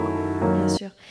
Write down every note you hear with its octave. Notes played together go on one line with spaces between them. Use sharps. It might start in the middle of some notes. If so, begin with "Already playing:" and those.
Already playing: F#2 D#3 F#3 A3 E4
A4
F#2 D#3 F#3 A#3